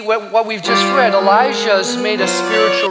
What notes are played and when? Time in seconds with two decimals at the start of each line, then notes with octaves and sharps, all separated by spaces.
0.65 G3 F4 G4 D5
1.14 G#3 G#4 A#4
1.85 B3
2.18 F#3 F4 C5
2.47 C#5 D5